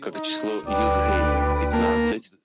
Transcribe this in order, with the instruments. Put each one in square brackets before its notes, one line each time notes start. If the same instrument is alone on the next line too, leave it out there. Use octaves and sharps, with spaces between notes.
[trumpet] D#4
[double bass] D2 [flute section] B4 G5 [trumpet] D5
[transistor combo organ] A#3 [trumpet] A5